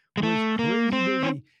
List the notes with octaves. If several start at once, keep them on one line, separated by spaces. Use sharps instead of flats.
G#3
A3
A#3
C4
C#4